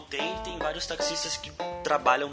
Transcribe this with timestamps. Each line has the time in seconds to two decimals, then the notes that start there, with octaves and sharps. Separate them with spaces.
0.19 A3
0.61 C#5
1.00 D4
1.60 F3
2.06 D5